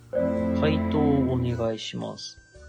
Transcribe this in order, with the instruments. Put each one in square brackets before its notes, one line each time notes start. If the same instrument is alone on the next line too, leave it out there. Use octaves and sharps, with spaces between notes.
[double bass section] F2 [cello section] A3 C4 E4 [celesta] C5 D5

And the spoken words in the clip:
回答をお願いします。